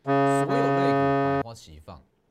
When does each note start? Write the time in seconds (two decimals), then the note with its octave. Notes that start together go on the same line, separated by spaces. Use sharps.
0.07 C#3
0.47 C#3